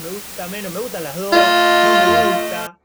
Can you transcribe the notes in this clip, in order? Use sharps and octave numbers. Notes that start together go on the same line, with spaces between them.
A3 F4 D#5